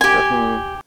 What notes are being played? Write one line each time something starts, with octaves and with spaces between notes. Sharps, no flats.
G4 G#5